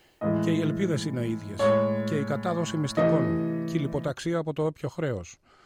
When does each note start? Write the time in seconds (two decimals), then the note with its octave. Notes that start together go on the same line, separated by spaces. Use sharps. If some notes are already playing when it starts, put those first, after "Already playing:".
0.21 A2 E3 G#3 D#5
1.59 A2 G#3 C#5
2.97 C3 E3 A3 D#5